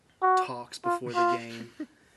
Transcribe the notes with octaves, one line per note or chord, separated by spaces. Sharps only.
F#4
F4
F4